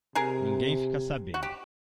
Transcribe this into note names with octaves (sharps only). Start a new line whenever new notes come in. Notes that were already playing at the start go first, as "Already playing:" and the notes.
C3 G#4 A#4
F#4
G4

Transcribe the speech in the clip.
Ninguém fica sabendo.